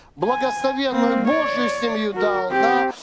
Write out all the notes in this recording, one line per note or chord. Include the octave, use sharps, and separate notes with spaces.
G#5
A#3 C4
C#5 D5
F#4 A#4
C4 G4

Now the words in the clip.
благословенную Божью семью дал, да?